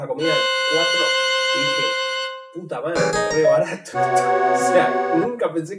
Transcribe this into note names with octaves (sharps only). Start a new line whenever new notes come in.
C5 F#6
C#3 E3 G3
D#4 G#4
A#5
D#5
C3 B3 F#4 C#5 F#5